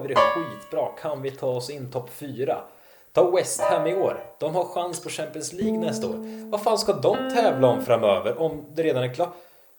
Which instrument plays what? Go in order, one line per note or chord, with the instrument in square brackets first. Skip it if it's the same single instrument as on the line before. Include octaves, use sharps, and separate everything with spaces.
[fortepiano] C#5 D5 B5 C6
[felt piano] D5 D#5 G5 A#5 B5 D#6
[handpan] A3 A4
[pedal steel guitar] C4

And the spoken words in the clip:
vi det skitbra kan vi ta oss in topp 4. Ta West Ham i år. De har chans på Champions League nästa år. Vad fan ska de tävla om framöver om det redan är klart?